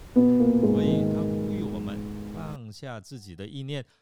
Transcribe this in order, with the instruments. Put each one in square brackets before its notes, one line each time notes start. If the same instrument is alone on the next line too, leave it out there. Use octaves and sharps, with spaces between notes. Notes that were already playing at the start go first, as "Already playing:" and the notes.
[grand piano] B2 B3
A#2 A#3
G#2 G#3
D#3